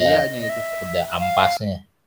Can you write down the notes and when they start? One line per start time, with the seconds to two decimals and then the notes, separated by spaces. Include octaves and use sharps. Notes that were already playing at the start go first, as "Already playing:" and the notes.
Already playing: D#5
0.41 D#5
0.49 E5
1.20 F5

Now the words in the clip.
jayanya itu udah ampasnya.